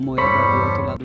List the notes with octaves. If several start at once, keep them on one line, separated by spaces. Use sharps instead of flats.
E2 G2 G3 A4 C5 C#5 B5